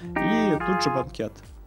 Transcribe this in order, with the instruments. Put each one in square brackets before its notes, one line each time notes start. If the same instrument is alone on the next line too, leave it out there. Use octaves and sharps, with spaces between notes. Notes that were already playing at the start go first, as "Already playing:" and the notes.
Already playing: [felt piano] F3
[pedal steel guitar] D#4 G4
F4 G#4